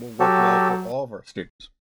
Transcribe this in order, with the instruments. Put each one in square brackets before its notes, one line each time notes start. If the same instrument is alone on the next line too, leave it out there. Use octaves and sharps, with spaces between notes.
[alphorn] F#3 [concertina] F#4 G4 A4